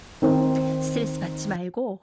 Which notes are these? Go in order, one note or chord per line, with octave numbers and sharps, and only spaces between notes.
D#3 C4 D#4